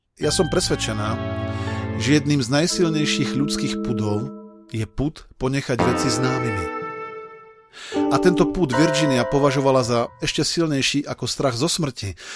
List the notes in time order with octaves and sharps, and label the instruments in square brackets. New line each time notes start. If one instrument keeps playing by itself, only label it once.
[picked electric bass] A#1 A2 [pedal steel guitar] G5
[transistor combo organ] C#4
[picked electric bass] F#2 [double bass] A2 G3 [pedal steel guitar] E4
[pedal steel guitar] A4 C5
[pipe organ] G#3 E4 A4
[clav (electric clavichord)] F2 [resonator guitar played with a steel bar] B3 D#4 G4 [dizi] A4
[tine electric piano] D4 G4 A4
C5 E5 A#5 B5 F#6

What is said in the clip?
ja som presvedčená, že jedným z najsilnejších ľudských pudov je pud ponechať veci známymi. A tento púd Virginia považovala za ešte silnejší ako strach zo smrti.